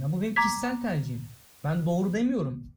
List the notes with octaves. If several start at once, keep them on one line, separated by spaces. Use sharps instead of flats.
A#5 D6 G#6 B6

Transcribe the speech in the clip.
Ya bu benim kişisel tercihim. Ben doğru demiyorum.